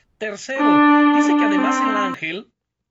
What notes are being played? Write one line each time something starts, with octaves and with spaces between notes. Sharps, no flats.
D4
D4
C4